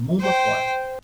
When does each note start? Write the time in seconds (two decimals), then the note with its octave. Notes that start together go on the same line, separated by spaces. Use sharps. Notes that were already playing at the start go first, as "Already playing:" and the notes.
0.20 C5 G5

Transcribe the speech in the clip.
mundo afora.